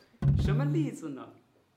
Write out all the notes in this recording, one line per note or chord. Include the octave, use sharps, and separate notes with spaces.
C#3
G3
G2
C3
D3